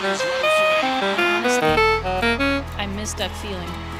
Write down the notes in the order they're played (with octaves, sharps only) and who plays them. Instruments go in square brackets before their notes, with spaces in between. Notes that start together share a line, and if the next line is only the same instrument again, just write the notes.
[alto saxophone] G3
C5
D#5
C4
G3
F4
B3
D#3
A4
F#3
A#3
C#4